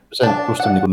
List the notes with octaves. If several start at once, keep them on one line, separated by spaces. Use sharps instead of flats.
D4
F#5